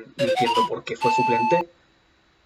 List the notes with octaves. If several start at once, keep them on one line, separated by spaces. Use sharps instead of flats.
C#5
C5
F#5
A#5
B5
A5